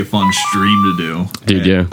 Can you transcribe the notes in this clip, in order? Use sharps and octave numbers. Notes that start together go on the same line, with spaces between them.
B5
B6
G#5
D6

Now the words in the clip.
a fun stream to do Dude, yeah.